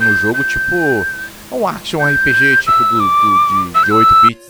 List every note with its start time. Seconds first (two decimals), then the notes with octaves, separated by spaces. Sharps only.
0.01 G6
0.34 G6
2.00 G6
2.67 E6
3.00 D6
3.75 E6
3.83 G6
3.91 E6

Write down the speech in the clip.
no jogo, tipo um action RPG tipo do, do de, de 8 bits,